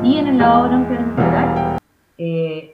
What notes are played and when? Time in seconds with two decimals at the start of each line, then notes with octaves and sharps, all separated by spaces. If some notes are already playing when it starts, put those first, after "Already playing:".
Already playing: A#1 G#2 F3 G#3
0.40 E2 E3 G#3
1.17 E1 E2 E3 G3 F5
1.37 F5
1.56 G5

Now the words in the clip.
y en el lavado bronquial eh,